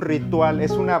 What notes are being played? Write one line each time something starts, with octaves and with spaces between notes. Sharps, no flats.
B2
B1
B1
B1
G#4